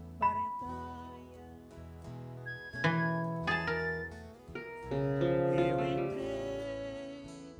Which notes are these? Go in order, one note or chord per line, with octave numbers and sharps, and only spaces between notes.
B5
G#6
E3
G#4 A5 A6
A#4
A#4
C#3
F3
F4
A3
G3